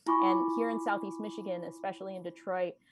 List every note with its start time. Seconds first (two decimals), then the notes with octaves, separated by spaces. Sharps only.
0.06 E4 F4 G#5 B5 C#6 D6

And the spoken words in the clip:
And here in southeast michigan especially in detroit